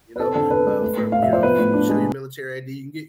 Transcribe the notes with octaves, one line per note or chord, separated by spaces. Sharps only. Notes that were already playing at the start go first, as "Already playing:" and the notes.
B4
C4 A4
D3 A4
D3 B4
G#3
A3
A2
A2 F5
E5
F3
C5
B3 B4
A2
D4
G#3